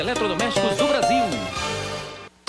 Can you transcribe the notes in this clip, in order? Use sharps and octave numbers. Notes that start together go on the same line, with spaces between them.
D#4
C#4
G3
D5
F5
E5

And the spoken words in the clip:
eletrodomésticos do Brasil.